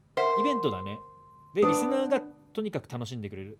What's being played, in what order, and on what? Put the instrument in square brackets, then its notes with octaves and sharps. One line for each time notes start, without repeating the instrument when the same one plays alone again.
[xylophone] A#4 E5 F#5 [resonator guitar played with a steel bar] C5
[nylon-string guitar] B3 D4 [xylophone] D#6